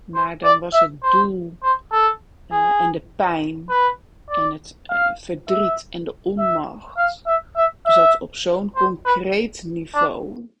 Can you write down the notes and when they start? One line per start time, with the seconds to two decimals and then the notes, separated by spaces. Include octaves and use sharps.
0.14 C5
0.44 D5
0.73 E5
1.03 C5
1.63 C5
1.92 A4
2.52 G#4
3.70 B4
4.30 D5
4.89 F5
5.48 E5
6.38 E5
6.97 F5
7.27 E5
7.56 E5
7.86 E5
8.76 C5
9.05 B4
9.94 D4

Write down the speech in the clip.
Maar dan was het doel uh, en de pijn en het uh, verdriet en de onmacht zat op zo'n concreet niveau.